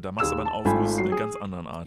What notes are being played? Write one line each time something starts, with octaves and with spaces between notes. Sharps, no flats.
D#2 G#4 E6 E7
A5
G#1 A3 F4 G5 G#5 B5
F#3 C7
G#4